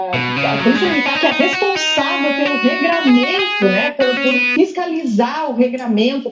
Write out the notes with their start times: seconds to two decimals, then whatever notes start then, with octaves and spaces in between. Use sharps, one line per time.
0.14 B2
0.36 C#3
0.59 F#3
0.75 G#3
0.85 C#4
0.91 B3
1.06 C#4
1.15 D#4
1.23 C#4
1.32 D#4
1.40 C#4
1.53 F#4
1.76 D#4
1.99 C#4
2.45 F#4
2.93 F#4
3.07 G#4
3.23 F#4
3.39 G#4
3.62 B3
4.01 F#4
4.17 C#4
4.31 B3